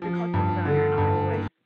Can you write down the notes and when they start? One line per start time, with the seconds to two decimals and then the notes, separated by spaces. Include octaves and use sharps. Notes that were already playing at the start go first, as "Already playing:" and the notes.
0.02 F3
0.34 G2
0.65 D3
0.98 G2
1.30 A#3